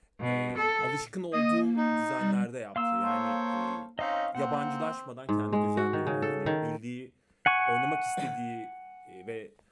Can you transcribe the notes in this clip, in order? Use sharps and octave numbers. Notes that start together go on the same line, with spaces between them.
B2
A4
A#3 D#5 D#6
D#4
G3
A#3 F5 C6 E6
A4 C5 C#5
C4 C#4 D#4 D#5 F5
A#3 C4 F#5
G#2
G#3
F#4
D#3
C#3
A4
D#3
F#5 G#5 C#6